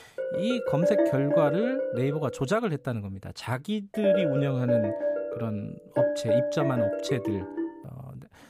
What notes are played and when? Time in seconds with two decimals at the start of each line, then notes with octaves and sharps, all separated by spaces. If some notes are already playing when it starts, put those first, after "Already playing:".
0.18 C5
0.34 C5
0.50 B4
0.66 C5
0.82 D4 D5
0.92 D5
0.98 E4 E5
1.30 D4 D5
1.46 B4
1.63 C5
1.79 C5
1.95 B4
2.11 B4
3.94 E5
4.04 D4 D5
4.14 B4
4.20 C5
4.36 B4
4.68 D4 D5
4.84 E4 E5
5.00 D4 D5
5.16 B4
5.32 A4
5.96 D4 D5
6.28 D4 D5
6.60 E4 E5
6.77 D4 D5
6.93 B4
7.09 G4
7.25 E4
7.41 D4
7.57 E4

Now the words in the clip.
이 검색 결과를 네이버가 조작을 했다는 겁니다. 자기들이 운영하는 그런 업체, 입점한 업체들 어, 네.